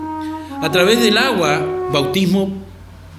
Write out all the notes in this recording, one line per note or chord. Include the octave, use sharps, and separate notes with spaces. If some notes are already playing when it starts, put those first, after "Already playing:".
Already playing: D#4
C#4
F#4
F#4
F#4
D#4
F#4